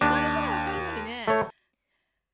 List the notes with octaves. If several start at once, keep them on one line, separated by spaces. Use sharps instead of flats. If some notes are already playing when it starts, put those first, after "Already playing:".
D#2 D4
A3 C#5